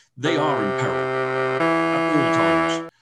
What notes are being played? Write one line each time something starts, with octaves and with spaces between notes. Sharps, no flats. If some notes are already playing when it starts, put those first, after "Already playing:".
C3
E3